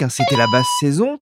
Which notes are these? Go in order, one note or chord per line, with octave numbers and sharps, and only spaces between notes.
F5
C#5
B5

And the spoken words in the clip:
hein, c'était la basse saison.